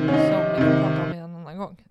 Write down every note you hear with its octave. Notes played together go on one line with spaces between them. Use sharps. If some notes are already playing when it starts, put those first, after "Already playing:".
Already playing: C3 D#3
C#4
D#4
C3 D#3